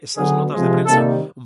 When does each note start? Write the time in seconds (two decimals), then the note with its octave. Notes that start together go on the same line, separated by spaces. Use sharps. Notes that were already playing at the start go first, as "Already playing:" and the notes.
0.16 D3 F#3 B3 G#4
0.51 C3 F3 G#3
0.85 C3 D#3 G3 A#3 A4